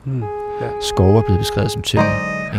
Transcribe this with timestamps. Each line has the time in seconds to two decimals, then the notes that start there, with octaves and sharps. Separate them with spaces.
0.22 G#4
1.97 D3 F#3 G#3 D#4 C5 D5 D#5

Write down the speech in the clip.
Mm. Ja. Skove er blevet beskrevet som tømmer. Ja.